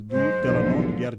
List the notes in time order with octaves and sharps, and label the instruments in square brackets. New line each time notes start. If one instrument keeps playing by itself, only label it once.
[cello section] G#2 F#3 G#3 [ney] C5
[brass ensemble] B1 E2 G2 [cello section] D3 F3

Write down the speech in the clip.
do Telanon, do Diário